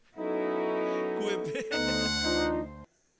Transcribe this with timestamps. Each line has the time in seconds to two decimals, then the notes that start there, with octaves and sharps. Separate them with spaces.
0.17 F#3 B3 C#4 D#4 E4 F#4 A4
1.73 D2 B3 D#4 C5 F#5
2.24 E3 D4 D#4 F4